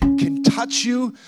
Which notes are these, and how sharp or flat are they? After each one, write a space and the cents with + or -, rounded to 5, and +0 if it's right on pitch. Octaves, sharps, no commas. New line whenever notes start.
C#4 +0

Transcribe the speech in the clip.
can touch you